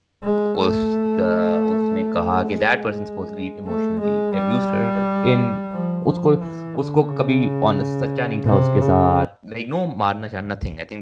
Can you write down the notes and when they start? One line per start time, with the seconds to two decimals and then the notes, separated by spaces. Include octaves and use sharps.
0.23 G#3
0.58 A3
2.29 G#3
3.67 A3
4.00 G#3
4.35 G3
5.72 F3
6.07 F3
6.41 E3
6.75 D3
7.10 C#3
8.47 C3
8.81 C#3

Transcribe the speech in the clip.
उस the, उसने कहा कि that person supposedly emotionally abused her in उसको उसको कभी ऑनेस्ट सच्चा नहीं था उसके साथ लाइक नो मारना चाहना nothing I think